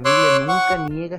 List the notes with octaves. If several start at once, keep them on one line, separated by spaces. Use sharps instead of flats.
C#5 C6 D6 E6 F#6
F#5 C#6